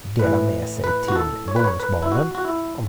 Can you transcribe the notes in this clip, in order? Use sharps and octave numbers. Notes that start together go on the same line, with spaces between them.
A2 E3 B4
B4
F#4
A4
C#5
B4
C#5
B4
E4
F#4
F#4
E4